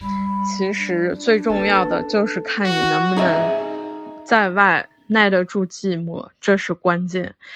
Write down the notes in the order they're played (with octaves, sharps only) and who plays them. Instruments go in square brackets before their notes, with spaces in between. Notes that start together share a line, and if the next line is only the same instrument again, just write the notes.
[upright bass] G3 [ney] B5
[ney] D4
[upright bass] A#3 C#4 [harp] A4 [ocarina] B4
[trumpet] F#4
[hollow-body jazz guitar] D#4 G#4 D#5 E5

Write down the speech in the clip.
其实最重要的就是看你能不能在外。耐得住寂寞，这是关键。